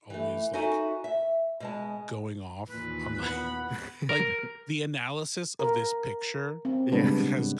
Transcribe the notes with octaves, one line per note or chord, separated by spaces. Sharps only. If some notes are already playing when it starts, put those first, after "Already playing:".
E3 A3
D#4 F#4 A4 E5 G#5
E5
B2 G#3 A5
D#2 A#2 E3 B4
B3 F#5 B5
A#4
A#4
C4
C#3 G3 G#3 B3 D4 B4